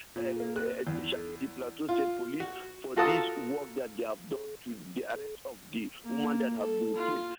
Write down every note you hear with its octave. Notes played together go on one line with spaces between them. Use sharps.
A#2
A#3
F#6
E2
F4
F#4
F4 F#4 A4 A#4 A5 D#6
A#3
A4
F4